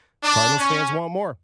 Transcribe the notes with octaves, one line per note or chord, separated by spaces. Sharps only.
D4
C#4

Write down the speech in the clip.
Cardinals fans want more.